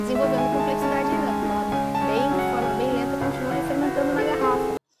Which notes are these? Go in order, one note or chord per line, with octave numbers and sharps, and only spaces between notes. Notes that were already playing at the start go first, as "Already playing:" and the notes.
Already playing: G#3
E5
D#3
G#5
G#3
A5
C#4 A5
A5
G#3
G#5
G#3
G#5
C#3 G#5
A5
C#4
G#5
F#3
F#5
C#3 G#5
C#4
C#2
E3 F#5
F#4
C5
E3
A4
C4 G#4